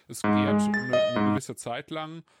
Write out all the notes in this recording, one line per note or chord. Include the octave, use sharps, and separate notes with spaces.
G#2
G#3
A6
D#5
G#2